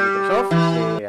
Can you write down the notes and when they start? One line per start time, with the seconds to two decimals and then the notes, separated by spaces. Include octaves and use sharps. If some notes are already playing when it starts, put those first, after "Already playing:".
Already playing: G3
0.51 E3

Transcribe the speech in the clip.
Microsoft. eh,